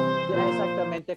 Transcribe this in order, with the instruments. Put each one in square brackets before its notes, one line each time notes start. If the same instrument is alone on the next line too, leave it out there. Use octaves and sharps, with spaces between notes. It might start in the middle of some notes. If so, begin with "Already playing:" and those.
Already playing: [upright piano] C3 E3 G3 C4 [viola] C5
[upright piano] A#2 F3 A#3 [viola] C5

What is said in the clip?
exactamente.